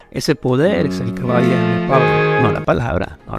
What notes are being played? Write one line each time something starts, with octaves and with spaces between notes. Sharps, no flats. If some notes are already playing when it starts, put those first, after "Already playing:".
F#2
F3 A3
D#3 F#4 G#4 C5 G#5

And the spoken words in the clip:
Ese poder es el que va a ir a ver Pablo, no la palabra, no